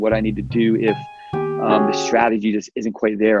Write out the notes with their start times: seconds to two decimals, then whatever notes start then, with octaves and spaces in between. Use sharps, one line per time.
0.12 B1 C3
0.50 B2 D3 G3
0.88 G#5
1.33 D#3 A#3 B3 G4
1.70 C#4 F#4 G#4